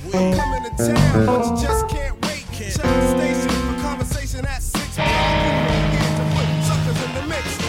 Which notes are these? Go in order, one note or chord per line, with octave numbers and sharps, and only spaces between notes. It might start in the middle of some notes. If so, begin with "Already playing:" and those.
F#3
A5
A#2
G1
A2
B3
A#3
A4
F3 B3 C4
D#3 G#3 A3 D5 D#5 A#5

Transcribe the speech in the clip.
I'm coming to town, but you just can't wait. Check the station for conversation at 6 block. Uno here to put suckers in the mix.